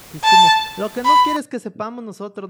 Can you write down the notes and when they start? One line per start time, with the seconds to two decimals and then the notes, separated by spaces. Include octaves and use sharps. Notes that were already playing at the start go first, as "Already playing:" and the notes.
0.24 A5
1.05 B5